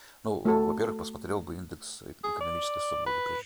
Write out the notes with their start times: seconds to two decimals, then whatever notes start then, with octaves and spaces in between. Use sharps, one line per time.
0.45 A3 F#4 A4
2.24 G#4
2.40 D5
3.06 B4